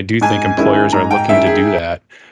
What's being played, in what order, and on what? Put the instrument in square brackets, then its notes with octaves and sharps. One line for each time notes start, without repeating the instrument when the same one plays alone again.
[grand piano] G#2 [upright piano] G#5
[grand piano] D#3 G#3 C#4 E4
[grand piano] G#2 [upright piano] A#5
[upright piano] G5
[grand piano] D#3 G#3 C#4 E4 [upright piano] E5
[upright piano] G#4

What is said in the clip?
do think employers are looking to do that.